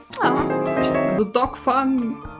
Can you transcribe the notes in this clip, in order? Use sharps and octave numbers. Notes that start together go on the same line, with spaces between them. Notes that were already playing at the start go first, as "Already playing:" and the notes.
D#3 F#3 C4 E4 G#4
G#4 C5
E5
D#3 F#3 C4 C5 D#5
C#5 E5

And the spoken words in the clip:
Ah. Also Doc fangen.